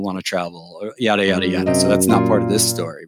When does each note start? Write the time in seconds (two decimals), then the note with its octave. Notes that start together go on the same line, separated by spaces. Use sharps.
1.28 F#2 G3
1.66 C3 D#5
2.09 A#2 F4